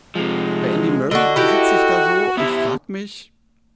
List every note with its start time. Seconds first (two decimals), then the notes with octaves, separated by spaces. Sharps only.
0.15 C3 F3 G#3
1.11 D3 D4 F#4 D#5
1.36 E4 F#4 G4 A4
2.37 B3 E4 G4